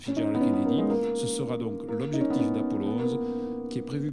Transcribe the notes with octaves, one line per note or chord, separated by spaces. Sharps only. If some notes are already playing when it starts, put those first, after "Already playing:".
C#4
D#4
B3
C#4
B3
A#3
G#3
A#3
A#3
D#4
C#4
B3
C#4
B3
A#3
B3